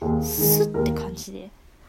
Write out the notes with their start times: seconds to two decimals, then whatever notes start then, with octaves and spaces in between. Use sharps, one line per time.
0.01 D#2 G#4
0.38 D#3 G#3
0.74 D#2 A#4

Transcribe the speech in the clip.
スッって感じで